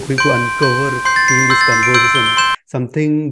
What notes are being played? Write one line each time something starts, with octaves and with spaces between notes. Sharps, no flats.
C6 G6 D7
C6 G6
C6 G6 C7
A6
C7
C7
C6 E6 G6
A6
C7
D7
C6 E6 G6 D7
D7
G7
G7
C6 G6 E7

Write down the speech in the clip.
going to uncover during this conversation. Something